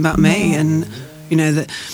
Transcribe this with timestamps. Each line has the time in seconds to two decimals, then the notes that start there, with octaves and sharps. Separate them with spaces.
0.13 G3
0.27 G#3
0.42 G3
0.57 G#2
1.00 D#3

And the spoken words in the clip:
about me. And you know that